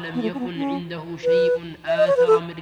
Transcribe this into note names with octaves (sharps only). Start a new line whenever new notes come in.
B3
A3
C#4
B3
C#4
B4
E5
D#5
C#5
B4
A4